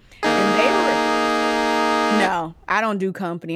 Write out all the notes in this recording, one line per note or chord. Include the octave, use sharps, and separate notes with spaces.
A#3 D#4 G#4